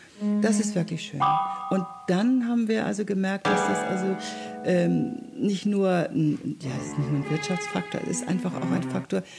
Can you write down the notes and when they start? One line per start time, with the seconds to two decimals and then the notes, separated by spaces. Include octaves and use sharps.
0.17 G#3
1.20 F#5 G5 B5 D6 D#6
3.45 D#3 G3 A3 G#4 B4 F#5
6.65 D2
7.27 G#4
7.96 B3
8.50 C3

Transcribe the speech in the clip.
Das ist wirklich schön. Und dann haben wir also gemerkt, dass das also ähm, nicht nur, ein- ja, das ist nicht nur ein Wirtschaftsfaktor, es ist einfach auch ein Faktor,